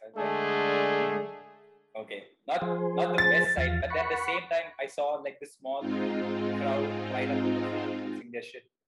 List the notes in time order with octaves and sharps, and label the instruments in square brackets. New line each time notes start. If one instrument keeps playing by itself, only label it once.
[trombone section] D3 G#3 A3 D4 G#4
[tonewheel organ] F3 G#4 C5
[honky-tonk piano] A6
[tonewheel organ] E2 F3 F5
F#5 B5 C#6
[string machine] G#2 G#3 C4 D#4 F4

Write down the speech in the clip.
I was like, hmm, okay, not, not the best side, but at the same time, I saw like the small crowd right up in the front losing their shit.